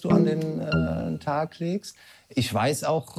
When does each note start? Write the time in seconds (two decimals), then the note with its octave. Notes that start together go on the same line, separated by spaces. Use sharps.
0.10 F3 G#3
0.72 E2 F6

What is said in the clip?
du an den äh, Tag legst. Ich weiß auch